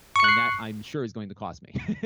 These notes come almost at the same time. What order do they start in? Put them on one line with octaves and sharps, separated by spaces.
C#6 C#7 F#6 C7